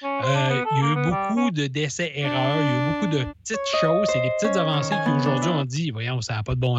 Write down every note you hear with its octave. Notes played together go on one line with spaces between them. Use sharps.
C#4
C5
D4
B3
A4
A#3
B3
G3
C#4
D4
C#5
D#5
C5
C#4
D#3
G#5
B3
D4
E4